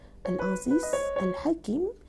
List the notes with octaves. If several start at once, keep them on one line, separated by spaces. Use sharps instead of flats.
C#5
B4
B4
D#5
C#5
C#5